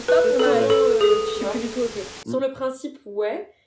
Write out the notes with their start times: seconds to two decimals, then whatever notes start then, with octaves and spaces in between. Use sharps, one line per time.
0.08 B4
0.39 A4
0.70 A4
1.01 G#4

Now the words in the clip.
Stop, de on comment, euh, Je suis vois. plus du tout ok. Sur le principe, ouais,